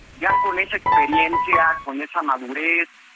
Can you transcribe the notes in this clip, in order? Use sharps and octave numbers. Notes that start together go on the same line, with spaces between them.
B5
B5
A5
A5
B5
C#6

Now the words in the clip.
ya con esa experiencia, con esa madurez,